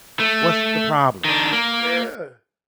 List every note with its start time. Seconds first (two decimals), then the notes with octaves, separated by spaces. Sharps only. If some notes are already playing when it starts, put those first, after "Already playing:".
0.20 A3
1.25 D#3 D4
1.53 A#3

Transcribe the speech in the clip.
What's the problem? Yeah.